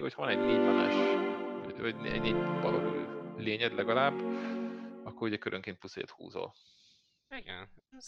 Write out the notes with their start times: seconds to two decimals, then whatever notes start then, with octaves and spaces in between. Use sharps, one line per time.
0.25 G3 B3 D4 F4
1.91 D3 F3 A3 C4 F4
3.58 F#3 A#3 C#4